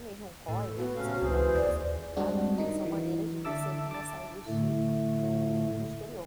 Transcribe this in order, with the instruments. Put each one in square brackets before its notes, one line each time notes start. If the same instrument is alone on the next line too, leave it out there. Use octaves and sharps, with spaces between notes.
[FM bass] A2 [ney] A4
[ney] B3 [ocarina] F#4
[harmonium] C3 C#4 F5 [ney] A3
[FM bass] C#2 [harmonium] E3 G#4 [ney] C5
[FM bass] D#2 [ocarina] D5
[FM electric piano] G2 G#3 C4 D4 F#4
D#3 D#4
E3
D3 E5 A5 D6 E6
A5 D6
[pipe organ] A2 D3 A3